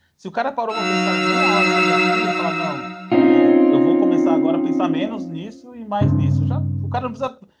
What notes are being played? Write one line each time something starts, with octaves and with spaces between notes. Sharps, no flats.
F#3 D#4 F5 E6
C4 C#4 D#4 F4
G2 C#3 C4 D4